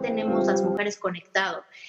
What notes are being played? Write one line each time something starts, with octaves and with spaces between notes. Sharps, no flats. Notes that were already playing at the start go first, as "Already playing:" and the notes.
Already playing: E3 G#3 C4 E4
G3 C4 F4